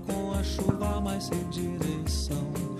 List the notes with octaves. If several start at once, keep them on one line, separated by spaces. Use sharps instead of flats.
F#1 G2 C3 B3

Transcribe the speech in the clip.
com a chuva, mas sem direção